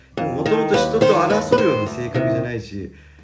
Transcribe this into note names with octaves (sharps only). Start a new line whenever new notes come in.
F2
D#3
D#2 B4
D#3 C5
D#2 B4
B4
D#3 C5
D2
C3 D#3